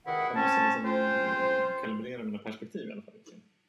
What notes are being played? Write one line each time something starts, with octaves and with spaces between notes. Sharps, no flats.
C#2 C3 D#3 E4 D#5 F#5
C4 C#4 A5
C4 C#4 F4 C5